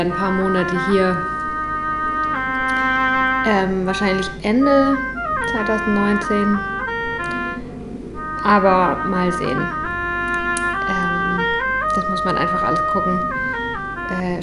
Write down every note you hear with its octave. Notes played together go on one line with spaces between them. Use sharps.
D#4
C4
D#4
F4
C4
D#4
C4
G4
G4
D#5
C5
F5
D#5
C5
A#4
F4
D#4
G4
C5
A#4
F4
D#4
G4
F4
D#4
F4
G4
A#4
C5
D#5
D#5
C5
A#4
G4
F4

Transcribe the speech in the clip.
ein paar Monate hier. Ähm, wahrscheinlich Ende 2019. Aber mal sehen. Ähm, das muss man einfach alles gucken. Äh,